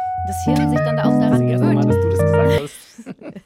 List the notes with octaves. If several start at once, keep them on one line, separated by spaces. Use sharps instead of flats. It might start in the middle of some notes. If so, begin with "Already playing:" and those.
Already playing: F#5
F2
D#3 A#3 D4
D3 D#5
G#3 B3 D4
B2
G#3 D4
F#2 A#4
D#3 G#3 D5
A#4